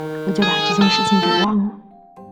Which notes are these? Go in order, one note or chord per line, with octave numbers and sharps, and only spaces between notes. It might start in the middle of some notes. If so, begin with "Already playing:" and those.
Already playing: D#3
G#4
A4
F3